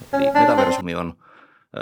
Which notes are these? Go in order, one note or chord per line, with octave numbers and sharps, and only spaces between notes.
C#4
D4
C4